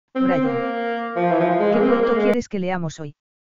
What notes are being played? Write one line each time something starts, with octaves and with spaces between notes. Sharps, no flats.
C4
C4
A#3
F3
E3
F3
F3
G#3
A#3
C4
A#3
A#3
G#3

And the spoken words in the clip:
Brian. ¿Qué cuento quieres que leamos hoy?